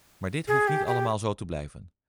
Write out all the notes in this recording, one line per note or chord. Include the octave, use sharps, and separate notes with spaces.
G#4
G4
G4